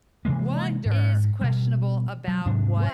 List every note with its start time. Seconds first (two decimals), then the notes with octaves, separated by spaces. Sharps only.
0.25 C3 E3 G#3 A#3
0.85 G#2
1.41 B2 G3
2.28 F#3
2.46 G#2 C3 F#3 D4